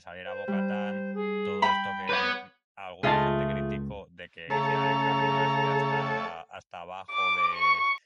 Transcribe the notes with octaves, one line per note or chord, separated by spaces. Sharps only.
C5
G3
G#4
G5 B5
B4 C#5 F#5 D6 F#6 G6
C#2 A3 F4 G#4 D#5 A5
C#3 A3 A4 C#5 A#5
D6
C#6